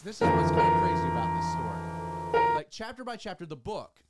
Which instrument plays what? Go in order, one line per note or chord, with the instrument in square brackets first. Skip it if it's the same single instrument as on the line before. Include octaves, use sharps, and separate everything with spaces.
[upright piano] G1 F2 E3 A#4
A#4
A#4